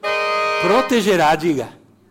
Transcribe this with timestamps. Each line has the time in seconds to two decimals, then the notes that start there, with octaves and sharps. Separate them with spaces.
0.04 G#4 A#4 C5 D5 D#5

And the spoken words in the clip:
Protegerá, diga,